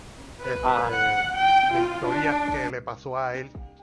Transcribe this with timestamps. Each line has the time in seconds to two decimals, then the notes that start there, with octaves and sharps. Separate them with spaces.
0.41 B4
0.92 F#5
1.35 G5
1.74 F4
2.06 D4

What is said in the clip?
Este, de historias que le pasó a él.